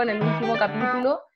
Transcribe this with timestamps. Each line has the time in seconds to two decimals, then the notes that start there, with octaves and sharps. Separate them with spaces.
0.08 F4
0.21 D#3
0.42 G4
0.54 D5
0.67 D3
0.80 B3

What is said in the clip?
en el último capítulo